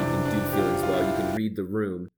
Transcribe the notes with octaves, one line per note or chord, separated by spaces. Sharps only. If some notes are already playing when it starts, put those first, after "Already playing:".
Already playing: F2 C3 E3 D4
D4
G4
F4
F4
E4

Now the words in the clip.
You can do feelings well. You can read the room.